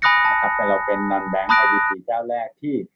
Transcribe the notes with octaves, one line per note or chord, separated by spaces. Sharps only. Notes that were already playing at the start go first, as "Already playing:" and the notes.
G#5 B5 D#6 F#6 A#6 C#7
A5
A5 B5 D#6 F#6 A#6 D7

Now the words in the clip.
นะครับเราเป็น non bank IDP เจ้าแรกที่